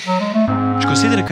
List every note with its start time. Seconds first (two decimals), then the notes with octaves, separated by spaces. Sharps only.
0.07 F#3
0.20 G#3
0.34 A3
0.48 G#2 C4
0.74 C4
0.84 C#4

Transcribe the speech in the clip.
Și consider că